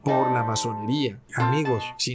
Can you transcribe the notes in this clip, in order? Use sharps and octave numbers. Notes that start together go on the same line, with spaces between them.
G3 D#4 A4 C5
C4 F4 A4
B2 A5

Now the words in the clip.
por la masonería? Amigos, si